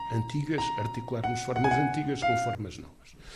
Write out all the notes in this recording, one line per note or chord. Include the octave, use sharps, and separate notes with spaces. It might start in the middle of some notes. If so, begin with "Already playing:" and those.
Already playing: A#5
A#5
F#5
F#5
G#5
F#5
F5